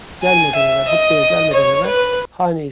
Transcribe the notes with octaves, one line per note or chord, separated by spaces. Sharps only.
G#5
E5
D#5
C#5
B4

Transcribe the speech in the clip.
gelmeden evvel, hutbeye gelmeden evvel hane-i